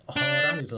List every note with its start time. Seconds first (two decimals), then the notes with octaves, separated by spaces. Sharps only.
0.16 D4